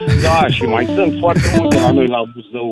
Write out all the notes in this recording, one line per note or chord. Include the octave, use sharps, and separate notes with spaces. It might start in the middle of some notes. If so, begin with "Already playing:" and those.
Already playing: F3 A4
F2
A2
A2
G2 A#4
A4
G2
E4
F3 D4
G2
A2
A2
G2 E4
D4
G2
E4
F3